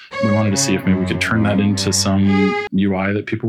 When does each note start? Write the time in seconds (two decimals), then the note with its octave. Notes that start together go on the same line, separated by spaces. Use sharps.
0.11 C#5
0.51 C#3
0.83 F#2
1.32 F2
1.72 G2
2.26 G#4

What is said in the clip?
we wanted to see if maybe we could turn that into some UI that people